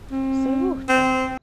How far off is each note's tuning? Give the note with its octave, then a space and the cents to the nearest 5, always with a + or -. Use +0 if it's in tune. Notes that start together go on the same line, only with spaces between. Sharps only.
C4 +30
C4 -15